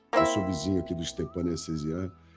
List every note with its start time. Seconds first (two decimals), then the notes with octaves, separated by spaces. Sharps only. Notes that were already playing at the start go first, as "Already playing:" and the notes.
0.13 A#3 C4 E4 E5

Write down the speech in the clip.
Eu sou vizinho aqui do Stepan Essesian